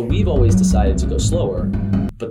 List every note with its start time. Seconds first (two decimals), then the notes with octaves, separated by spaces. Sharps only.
0.09 G2
0.23 E2
0.36 G1
0.49 F#3
0.71 C2
0.87 C#2
1.02 C#2
1.19 G#1
1.32 D3
1.58 G3
1.73 G2
1.93 C#2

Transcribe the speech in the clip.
we've always decided to go slower. But